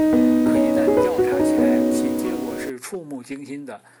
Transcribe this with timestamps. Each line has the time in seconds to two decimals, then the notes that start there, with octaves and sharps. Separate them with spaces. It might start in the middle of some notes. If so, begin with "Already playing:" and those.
Already playing: D#4
0.13 B3
0.46 D#4
0.55 C#4
0.76 C#4
0.87 G#4
0.97 B4
1.18 F#4
1.32 C#4
1.40 D#4
1.58 B3
1.61 C#4